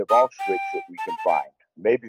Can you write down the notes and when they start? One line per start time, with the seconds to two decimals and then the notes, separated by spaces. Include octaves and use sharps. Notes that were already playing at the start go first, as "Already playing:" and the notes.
0.09 D#6
0.39 G5
0.98 A5
1.08 A#5
1.18 A5
1.27 G5